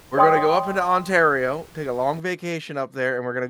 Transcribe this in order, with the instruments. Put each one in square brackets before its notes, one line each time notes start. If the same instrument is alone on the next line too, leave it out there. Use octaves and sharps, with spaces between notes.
[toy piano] C#5 D#5 G5 C6 D#6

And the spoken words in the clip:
We're gonna go up into Ontario, take a long vacation up there, and we're gonna